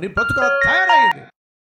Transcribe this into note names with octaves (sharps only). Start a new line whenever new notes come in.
F6
C#5
A#6
A#5